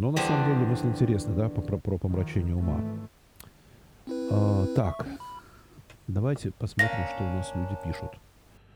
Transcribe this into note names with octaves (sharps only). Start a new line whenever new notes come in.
E2 D3 G3 D4 G4 C5
D#3 F3
G#1 G#2 E3 A3
C4 E4 B4
E5 C#6
C#4
B5
A#3 C#4 D4 A#6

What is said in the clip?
Но на самом деле мысль интересная, да, про, про помрачение ума. А, так. Давайте посмотрим, что у нас люди пишут.